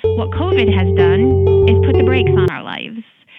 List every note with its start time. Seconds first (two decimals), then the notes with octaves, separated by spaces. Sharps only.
0.04 F#2 A4
0.36 F#2
0.52 G4
0.68 F#2
0.99 C#3 G4
1.31 F#2
1.47 A4
1.62 F#2
1.94 F#2 F#4
2.26 C#3